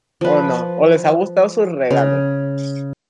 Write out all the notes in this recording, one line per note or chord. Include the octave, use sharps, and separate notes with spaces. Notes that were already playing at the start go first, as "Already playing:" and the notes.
F3 B4
C#3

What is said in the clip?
¿O no? ¿O les ha gustado sus regalos?